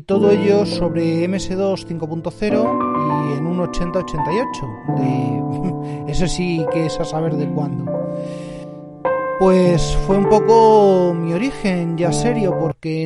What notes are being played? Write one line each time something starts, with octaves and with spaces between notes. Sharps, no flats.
A2 F3 A3 D4 A4
B4
A4
C5
B2 B3 D4 D5
C6
D6
C6
A5
A5
B5
D3 A3 C4
B4
C5
D3 F3 C4
D5
C5
D5
C5
D3 A3 D4
G4
A4
D3 A3 D4
C5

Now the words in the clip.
todo ello sobre MS2 5.0 y en un 8088 de eso sí que es a saber de cuándo. Pues fue un poco mi origen ya serio porque